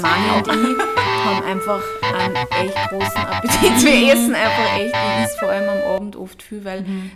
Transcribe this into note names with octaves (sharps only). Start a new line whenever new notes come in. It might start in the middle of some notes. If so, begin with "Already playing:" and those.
A2 E4
G2 F#4
G4
G4
A4
G2
A2 G4
A4
A2 B4
A2
B2
A2 C5
D5
G2
E5
D5
G2 E5
F#2
F#2
G2
G2 D5
A2
G2
A2
E5
D5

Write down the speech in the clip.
das kenn Mani ich und ich haben einfach einen echt großen Appetit. Wir Mhm. essen einfach echt. Ich esse vor allem am Abend oft viel, weil Mhm.